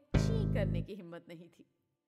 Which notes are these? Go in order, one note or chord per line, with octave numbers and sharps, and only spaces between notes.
G#1 C3